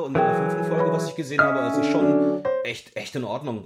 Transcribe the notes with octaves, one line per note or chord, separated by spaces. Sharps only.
E3 F#3 G#4 A#4 G5
B4 C#5 B5
C#4 D#5 E5 D#6 F6
D3
F#3 D4
C5 C#5